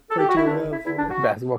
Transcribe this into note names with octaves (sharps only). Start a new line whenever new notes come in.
A4
G4
F#4
E4
E2 D3 D4
E4
E2 D3 E4
D4
F#4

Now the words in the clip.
criteria of Basketball